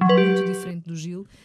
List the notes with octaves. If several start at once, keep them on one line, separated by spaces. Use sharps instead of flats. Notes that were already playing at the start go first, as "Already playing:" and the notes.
F#3
B4
G4